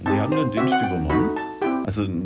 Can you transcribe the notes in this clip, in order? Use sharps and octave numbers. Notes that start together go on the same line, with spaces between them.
C4 D#4 G4 A5
C5
C4 F#4 E5
F#5
G5
A3 D#4 F#4 B5
A5
C4 E4 G4 G5